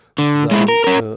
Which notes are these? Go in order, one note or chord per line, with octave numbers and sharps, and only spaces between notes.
D3
G#3 E4
A#4
C#4 A#4